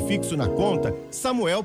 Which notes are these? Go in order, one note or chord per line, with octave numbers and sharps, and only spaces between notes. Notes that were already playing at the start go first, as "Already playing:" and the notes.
Already playing: A#1 A#2 G#3 C#4
C#3 G#3 B3 E4 A#4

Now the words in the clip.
fixo na conta, Samuel